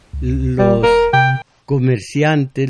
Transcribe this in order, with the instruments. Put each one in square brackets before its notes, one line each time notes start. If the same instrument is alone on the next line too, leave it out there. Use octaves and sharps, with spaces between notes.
[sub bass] C#2
[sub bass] E1 [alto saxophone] G3
[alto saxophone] A#4
[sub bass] C3 [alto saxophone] G5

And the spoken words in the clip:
los comerciantes,